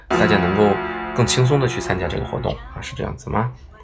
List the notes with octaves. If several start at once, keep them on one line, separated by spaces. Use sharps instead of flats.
D2 F3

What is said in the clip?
大家能够更轻松的去参加这个活动啊，是这样子吗？